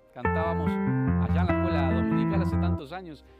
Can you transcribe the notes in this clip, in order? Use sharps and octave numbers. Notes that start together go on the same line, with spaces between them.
F2 A4
F2
G3
C3
F2
F2
F2 E4
F2
A3
E3
F2
F2